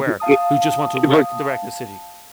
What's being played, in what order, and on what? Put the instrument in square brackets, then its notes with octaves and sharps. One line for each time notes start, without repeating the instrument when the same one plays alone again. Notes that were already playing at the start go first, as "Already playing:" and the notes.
[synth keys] F5 A5 D#6